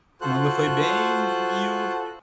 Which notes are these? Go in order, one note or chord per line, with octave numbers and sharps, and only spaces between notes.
F4 F#4 A4 C5 F#6